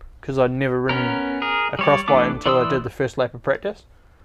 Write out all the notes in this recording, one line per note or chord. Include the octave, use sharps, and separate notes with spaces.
B3 C#4 A#4
G#4 A#4
G3 C#5 D5
E3 A3 D4 A5 D6
E3 D5 C6 D#6 E6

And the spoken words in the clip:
because I'd never ridden a cross bike until I did the first lap of practice,